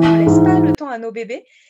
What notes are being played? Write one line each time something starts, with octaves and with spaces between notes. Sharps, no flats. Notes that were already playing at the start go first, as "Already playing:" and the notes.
Already playing: E3
G#2